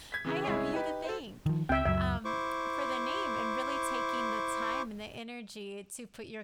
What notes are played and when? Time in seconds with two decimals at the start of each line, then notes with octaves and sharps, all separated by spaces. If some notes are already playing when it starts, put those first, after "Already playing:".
0.12 G#6 B6
0.25 C#3 E3
0.44 C2 G#3 E4 G#4 C#5
0.73 D#4 G4 B4
1.05 A4 C5
1.46 D#3 F3
1.69 C#2 C4 E5 G5
1.85 C#2 F#2 F#3 E5
2.25 E4 C5 C#6 D6